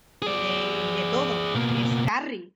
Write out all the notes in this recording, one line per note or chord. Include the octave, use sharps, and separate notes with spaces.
G#4 D5
B2 A#3